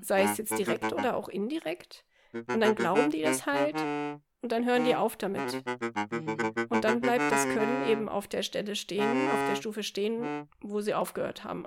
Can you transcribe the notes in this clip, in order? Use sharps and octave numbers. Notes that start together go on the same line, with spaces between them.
G2
G#2
A2
A#2
A2
G#2
A#2
B2
B2
A#2
D3
C3
C#3
D#3
D3
D#3
C#3
B2
C3
B2
A#2
G#2
A#2
A2
A#2
A2
A#2
A2
B2
C3
D3
C#3
C3
C#3
C#3
C3
C#3
D3